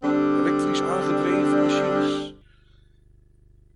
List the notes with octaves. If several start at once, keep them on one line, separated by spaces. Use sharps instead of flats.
D3 G3 C4 D4